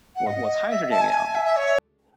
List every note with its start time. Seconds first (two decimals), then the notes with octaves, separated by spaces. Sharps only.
0.15 F#5
0.26 D#5
0.69 E5
0.90 A5
1.01 G#5
1.34 E5
1.45 E5
1.56 C#5